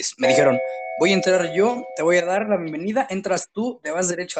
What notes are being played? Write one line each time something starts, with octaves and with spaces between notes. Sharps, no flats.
C5 E5 F#5 C#7